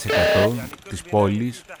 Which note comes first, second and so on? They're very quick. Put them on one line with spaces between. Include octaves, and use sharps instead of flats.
A4 D5 D#5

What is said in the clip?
80% της πόλης